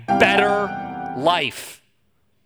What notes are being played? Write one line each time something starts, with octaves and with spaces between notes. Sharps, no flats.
E2 C3 E3 G3 F5 G5
F5
F#5
G5